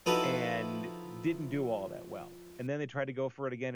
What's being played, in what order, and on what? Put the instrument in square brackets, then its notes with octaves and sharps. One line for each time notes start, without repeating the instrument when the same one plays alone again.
[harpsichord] F3 D#4 E4 F#4 A4 B4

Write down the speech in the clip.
and didn't do all that well and then they tried to go for it again